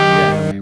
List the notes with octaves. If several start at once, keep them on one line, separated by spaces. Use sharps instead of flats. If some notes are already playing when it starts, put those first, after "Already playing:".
Already playing: D#3 G4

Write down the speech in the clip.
I mean, Yeah, yeah, yeah.